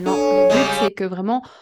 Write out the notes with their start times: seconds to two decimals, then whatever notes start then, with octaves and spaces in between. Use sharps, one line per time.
0.06 C#4 D4 A4 E5
0.38 C#5
0.50 C#3 G3 G#3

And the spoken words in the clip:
Non, le but, c'est que vraiment